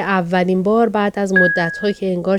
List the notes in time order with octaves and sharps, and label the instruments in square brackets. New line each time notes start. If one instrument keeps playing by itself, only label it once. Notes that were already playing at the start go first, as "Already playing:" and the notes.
[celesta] G#6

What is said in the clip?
اولین بار بعد از مدتهایی که انگار